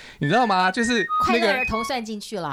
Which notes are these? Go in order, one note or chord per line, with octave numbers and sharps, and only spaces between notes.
A6
A6
F#5
A#6
A#6
D#6
D#7
G5
D#7
C#6